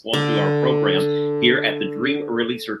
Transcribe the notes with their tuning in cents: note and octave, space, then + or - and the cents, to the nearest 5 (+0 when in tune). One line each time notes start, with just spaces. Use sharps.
D3 +0 F5 +40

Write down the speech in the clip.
going through our program here at the Dream Releaser